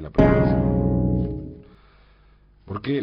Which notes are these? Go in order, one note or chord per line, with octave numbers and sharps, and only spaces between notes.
B1 F2 C#3 G#3